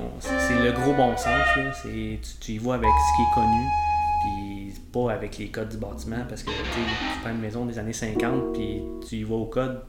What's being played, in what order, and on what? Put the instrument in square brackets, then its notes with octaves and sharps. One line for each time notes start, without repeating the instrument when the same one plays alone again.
[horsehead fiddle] C4 D5
B4 F#5
D#5 F5
[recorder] G#5 [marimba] B5
[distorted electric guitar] D4 C6
G#2 F3
F#4 A5
C4 D#4
[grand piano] A#3 E4 F#4